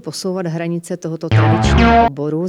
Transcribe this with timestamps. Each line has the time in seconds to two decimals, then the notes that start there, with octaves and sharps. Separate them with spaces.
1.31 A2
1.64 C#2
1.78 A#3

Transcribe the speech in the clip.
posouvat hranice tohoto tradičního oboru